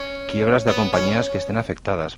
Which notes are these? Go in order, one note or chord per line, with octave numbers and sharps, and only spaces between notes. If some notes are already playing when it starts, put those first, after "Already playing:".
Already playing: C#4
B3
C#4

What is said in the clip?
quiebras de compañías que estén afectadas.